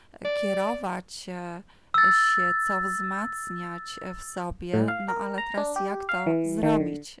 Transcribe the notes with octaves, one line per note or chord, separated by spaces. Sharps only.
D5
E6 A6
A2
F5
A#4
A#5
D4
G4
F5
E3
D#3
D3